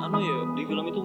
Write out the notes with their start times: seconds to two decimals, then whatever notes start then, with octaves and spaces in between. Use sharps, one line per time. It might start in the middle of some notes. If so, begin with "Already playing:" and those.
Already playing: E3 G#3 B5 D#6
0.13 E3 B5 D#6
0.41 B3
0.69 G#3